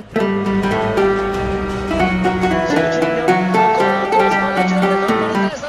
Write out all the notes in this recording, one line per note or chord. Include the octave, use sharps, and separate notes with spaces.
A3
G3
G3
G3
A2 A3
G3 G4
E4
F#3 F#4
F#3 F#4
F#4
E3 E4
D4
E3 E4
E3 E4
F#3 F#4
A3 A4
G3 G4
G4
A4
G3 G4
G3 G4
F#3 F#4
G3 G4
A2 A3
G3